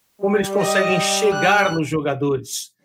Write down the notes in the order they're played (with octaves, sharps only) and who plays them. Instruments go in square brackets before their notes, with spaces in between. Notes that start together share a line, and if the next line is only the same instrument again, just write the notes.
[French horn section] G3
[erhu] D#5
F#6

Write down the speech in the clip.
como eles conseguem chegar nos jogadores.